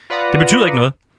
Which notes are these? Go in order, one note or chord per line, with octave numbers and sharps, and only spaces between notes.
F4 B4 D5 F#5 A#5 D#6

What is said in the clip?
Det betyder ikke noget.